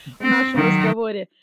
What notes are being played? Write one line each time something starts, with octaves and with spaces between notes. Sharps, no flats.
C4
D#3 F#3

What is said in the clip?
в нашем разговоре,